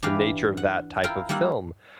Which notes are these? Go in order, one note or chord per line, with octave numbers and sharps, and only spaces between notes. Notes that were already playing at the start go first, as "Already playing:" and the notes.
E3 D4 G4 B4 F5
F#5
E4 F4 A#4 F5 G5 A#5
G3 A#3 E4 A#4 F#5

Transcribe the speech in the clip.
the nature of that type of film.